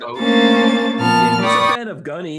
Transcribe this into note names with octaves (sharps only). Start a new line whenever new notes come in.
A3 A#3 C#4 D4 C5 A6
A#2 F3 B3 A5 F6
D5 G5 B5 C#6 D#6